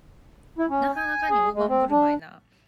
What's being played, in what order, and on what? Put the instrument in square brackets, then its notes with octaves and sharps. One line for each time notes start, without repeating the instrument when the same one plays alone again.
[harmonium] E4
C#4
G#5
G#4
G#3
C4
D4